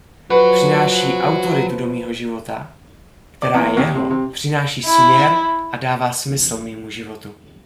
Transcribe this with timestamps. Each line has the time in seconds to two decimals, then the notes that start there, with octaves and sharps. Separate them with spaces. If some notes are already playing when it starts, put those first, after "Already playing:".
0.30 F3 F#3 F#4 B4
3.42 D5
3.54 E2
3.77 D#2
3.95 C3
4.11 C3
4.86 E4